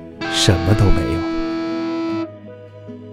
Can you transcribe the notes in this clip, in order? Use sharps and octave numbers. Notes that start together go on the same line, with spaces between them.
E4 G5